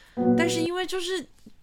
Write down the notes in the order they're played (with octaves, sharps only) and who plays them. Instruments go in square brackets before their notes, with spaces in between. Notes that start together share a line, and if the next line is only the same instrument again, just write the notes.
[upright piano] A#2 F#3 B3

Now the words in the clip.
但是因为就是